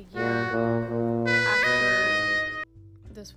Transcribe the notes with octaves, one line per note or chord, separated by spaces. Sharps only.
A#2 F#4
A#2
A#2
B4
B2 D#5
G#2